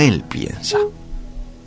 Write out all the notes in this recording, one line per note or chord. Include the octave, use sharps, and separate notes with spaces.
G#4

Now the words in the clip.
él piensa.